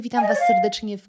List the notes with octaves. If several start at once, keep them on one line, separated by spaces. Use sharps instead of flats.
G#5
D#5
D5
C#5
F5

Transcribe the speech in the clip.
witam Was serdecznie w